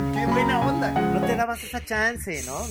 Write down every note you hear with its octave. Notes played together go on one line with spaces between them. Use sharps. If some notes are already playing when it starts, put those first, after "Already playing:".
Already playing: C#3
G#5
F#3 A#3 B5
A#5
C#3 G#5
F3 G#3 F#5
C#5